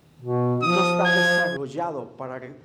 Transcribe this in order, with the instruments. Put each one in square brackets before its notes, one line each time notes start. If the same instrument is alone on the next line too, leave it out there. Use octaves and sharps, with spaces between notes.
[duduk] B2
[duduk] F3 [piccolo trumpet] D#6
[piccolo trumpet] G#6